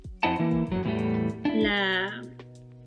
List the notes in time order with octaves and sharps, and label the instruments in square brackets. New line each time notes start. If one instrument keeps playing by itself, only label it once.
[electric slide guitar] F2 C4 E4 D#5 F#5 A5
E3 A#3 E4
F#2 F#3
E2 A2 E3 G3 A3
D4 E4